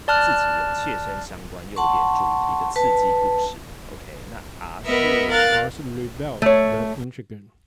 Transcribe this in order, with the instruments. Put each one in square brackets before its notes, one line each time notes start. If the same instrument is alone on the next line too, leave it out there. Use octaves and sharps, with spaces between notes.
[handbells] D5 A5 F6 F#6
[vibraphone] F#5 A5 C6 C#6
B4 A5
[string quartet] B3 A#4 B4 D#5 E5
A#4 F5 F#6 A6
[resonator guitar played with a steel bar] A3 C#5